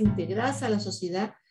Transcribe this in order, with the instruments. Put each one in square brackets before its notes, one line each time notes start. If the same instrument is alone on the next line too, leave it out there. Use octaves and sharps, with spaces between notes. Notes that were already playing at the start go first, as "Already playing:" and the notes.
[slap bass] A2 C3 G3 A3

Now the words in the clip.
integradas a la sociedad,